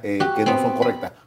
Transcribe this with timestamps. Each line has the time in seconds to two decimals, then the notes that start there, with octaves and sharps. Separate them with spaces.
0.20 F#4 G4
0.46 B3 C4
0.82 B5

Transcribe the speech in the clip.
eh, que no son correctas.